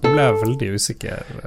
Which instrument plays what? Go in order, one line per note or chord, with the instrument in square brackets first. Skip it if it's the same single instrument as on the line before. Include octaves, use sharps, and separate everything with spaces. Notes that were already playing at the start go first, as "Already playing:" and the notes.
[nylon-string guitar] A4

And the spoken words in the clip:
Nå ble jeg veldig usikker.